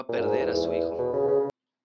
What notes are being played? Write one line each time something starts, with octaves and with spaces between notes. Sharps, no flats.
A#2
F#2
G#2
E2
E2
B2
C#3
C#3